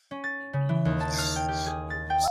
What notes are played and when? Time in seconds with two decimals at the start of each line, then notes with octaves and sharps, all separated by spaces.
0.11 C#4
0.24 A6
0.53 C#3
0.69 E3
0.85 D#2
1.00 A5
1.18 F6
1.36 G5
1.48 G4
1.66 G#4
1.90 A6
2.10 G5